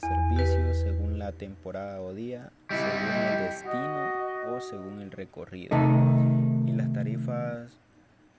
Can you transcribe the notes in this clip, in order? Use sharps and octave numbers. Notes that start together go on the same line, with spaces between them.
E2
G4 B4
G3 E4 D#5
F#4 D#5
C3 D#3 A3 D#4